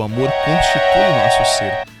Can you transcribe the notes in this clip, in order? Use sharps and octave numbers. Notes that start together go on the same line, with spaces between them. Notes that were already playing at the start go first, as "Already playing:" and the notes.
C#5 D#5 E5 F#5 G5 A#5